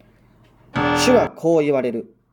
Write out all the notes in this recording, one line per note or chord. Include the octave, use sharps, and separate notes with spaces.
E1 D4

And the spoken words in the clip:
主はこう言われる。